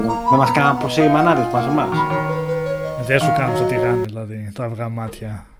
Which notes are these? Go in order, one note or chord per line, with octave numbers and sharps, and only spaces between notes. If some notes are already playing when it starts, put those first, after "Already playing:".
Already playing: A#3
A#5
B5
B3 A#5
F#5
D#5
D#4 F5
F#5
F4
G#5
A#3 F#5
G#5
F#3
A#5
D#3 B5
D#3 C#5
B4
B4
C#5
D#5
D#5
D#3 F5
F#3 D#5
F#3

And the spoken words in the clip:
Δεν μας κάναν ποσέ οι μανάδες μας εμάς. Δεν σου κάνουν στο τηγάνι δηλαδή τα αυγά μάτια.